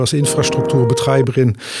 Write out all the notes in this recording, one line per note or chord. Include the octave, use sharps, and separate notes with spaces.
F2 C3 D#3 A#3 A#4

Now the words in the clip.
als Infrastrukturbetreiberin